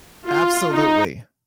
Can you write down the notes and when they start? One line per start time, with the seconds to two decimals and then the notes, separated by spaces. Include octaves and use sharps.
0.27 F4
0.72 D#4